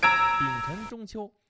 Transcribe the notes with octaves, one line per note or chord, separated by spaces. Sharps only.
A#5 E6 G#6 D7